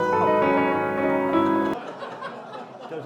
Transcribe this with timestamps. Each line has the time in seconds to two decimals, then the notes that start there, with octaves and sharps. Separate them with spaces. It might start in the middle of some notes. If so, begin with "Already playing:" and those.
Already playing: G#2 D#3 F#3 B4
0.13 G#2 A4
0.27 D#4
0.42 D#3 F#3 C#4
0.57 C#4
0.72 G#2 C#4
0.98 C#4
1.02 D#3 F#3 D#4
1.33 G#2 E4